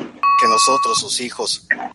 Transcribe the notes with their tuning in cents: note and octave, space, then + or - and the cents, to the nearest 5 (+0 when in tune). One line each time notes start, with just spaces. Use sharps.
C#6 +20